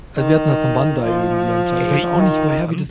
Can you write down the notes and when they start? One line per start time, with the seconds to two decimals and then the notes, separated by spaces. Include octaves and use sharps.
0.17 D#3
1.04 F3
2.19 D#3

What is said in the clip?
Also wir hatten das von Bandai irgendwie anscheinend. Ich weiß auch nicht, woher wir das.